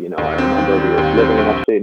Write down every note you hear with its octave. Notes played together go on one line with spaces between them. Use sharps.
D#2
C4
D#3
G3
D#2
C4
A#1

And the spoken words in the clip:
you know, I remember we were living in upstate